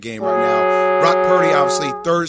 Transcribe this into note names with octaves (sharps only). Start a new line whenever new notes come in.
F#3 G#4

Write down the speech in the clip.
game right now? Brock Purdy, obviously, third